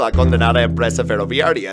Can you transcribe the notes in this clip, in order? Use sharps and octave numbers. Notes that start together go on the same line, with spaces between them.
E2 C3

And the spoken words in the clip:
la condenada empresa ferroviaria.